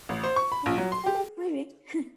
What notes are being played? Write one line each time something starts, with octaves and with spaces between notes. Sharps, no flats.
A1
C5
C#6
B5
A#1
F#3
C6
G4